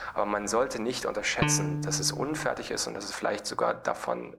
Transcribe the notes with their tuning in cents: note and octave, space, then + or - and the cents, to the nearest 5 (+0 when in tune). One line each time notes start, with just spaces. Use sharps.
D3 +15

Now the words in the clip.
aber man sollte nicht unterschätzen, dass es unfertig ist und dass es vielleicht sogar davon,